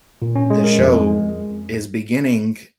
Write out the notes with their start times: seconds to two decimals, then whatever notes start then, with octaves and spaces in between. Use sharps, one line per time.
0.22 A#2
0.36 C#4
0.50 G#3
0.64 A#4
0.79 F2
0.93 G#3